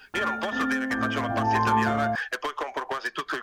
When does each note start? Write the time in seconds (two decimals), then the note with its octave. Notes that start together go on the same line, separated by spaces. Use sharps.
0.14 A3 F6 A6
0.52 C4 F6 A6
0.91 A2 D6 G6
1.17 F5
1.28 A2 G5
1.42 A5
1.55 C6
1.66 A3 A5 D6
1.86 F5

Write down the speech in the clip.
Io non posso dire che faccio la pasta italiana e poi compro quasi tutto il